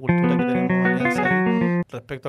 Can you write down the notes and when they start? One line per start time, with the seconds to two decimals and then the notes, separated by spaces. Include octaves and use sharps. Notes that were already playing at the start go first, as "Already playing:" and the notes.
0.09 F3
0.24 B3
0.39 B3
0.55 F#3
0.70 F#3
0.85 B3 F#4
1.00 B3
1.05 F4
1.15 F#3 G#4
1.25 F#4
1.31 F#3
1.46 A#3
1.61 F3